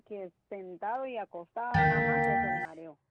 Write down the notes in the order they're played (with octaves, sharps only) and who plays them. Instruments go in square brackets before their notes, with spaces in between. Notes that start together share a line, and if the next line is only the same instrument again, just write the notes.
[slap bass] D#2 D3 D#3 [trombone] A#3 [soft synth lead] G5 [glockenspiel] A6 B6